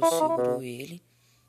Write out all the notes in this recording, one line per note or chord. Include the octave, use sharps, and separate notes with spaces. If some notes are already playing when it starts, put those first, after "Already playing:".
E4
E3
D#4
E4
B2